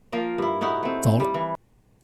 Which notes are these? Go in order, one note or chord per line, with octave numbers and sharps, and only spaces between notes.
F3 A#3 F4 A#4
G2 E4
A2 D#4 E4 F#4
A3 C4
G3
E3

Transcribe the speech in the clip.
走了。